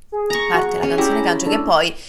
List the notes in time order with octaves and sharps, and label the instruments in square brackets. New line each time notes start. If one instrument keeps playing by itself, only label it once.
[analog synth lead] G#4
[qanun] A#5 C#6
[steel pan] F#4
[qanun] C#4
[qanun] E4 A#5 [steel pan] G4
[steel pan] D4 A4